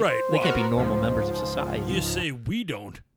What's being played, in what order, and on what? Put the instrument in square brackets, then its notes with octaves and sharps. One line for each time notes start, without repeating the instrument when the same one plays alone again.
[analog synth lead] C5
[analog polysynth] B3 F#4 A#4
C#2 G#2 F3